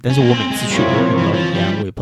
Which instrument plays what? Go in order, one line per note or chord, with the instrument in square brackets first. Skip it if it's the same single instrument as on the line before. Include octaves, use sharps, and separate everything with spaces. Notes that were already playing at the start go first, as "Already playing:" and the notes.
[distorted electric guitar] C#4
A#3
C4
G#3
[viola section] F3 C4 E4 A#4 C#5 [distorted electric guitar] G3
[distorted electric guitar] C3
E3
F3
G3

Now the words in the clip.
但是我每次去我都遇不到李安，我也不。